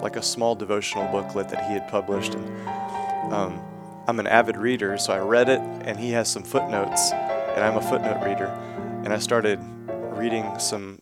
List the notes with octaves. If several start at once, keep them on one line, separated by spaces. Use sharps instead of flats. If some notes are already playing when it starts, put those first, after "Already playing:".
Already playing: C#3 F3 D5 F5
A5
C#3 G3 E5 G5
E5 G5
A2 G3
G5 A#5
G5 A#5
G5 A#5
A2 E3 G3
A#2 G3 F5 A5
D5 F5
C#5 E5
A#2 F3 E5 G5
C#3 F3 F5 A5
G5 A#5
F5 A5
E5 G5
C#5 E5
C#5 E5
A#2 G3 E5 G5
F5 A5
E5 G5
D5 F5
A#2 G3
A#2 F3 C#5 E5
A#4 D5
D5 F5
E5 G5
F5 A5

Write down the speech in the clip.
like a small devotional booklet that he had published, and um, I'm an avid reader, so I read it, and he has some footnotes, and I'm a footnote reader, and I started reading some